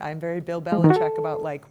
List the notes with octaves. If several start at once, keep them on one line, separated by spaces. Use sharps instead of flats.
G#3
E3
D#3
F#4
A4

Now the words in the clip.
I'm very Bill Belichick about like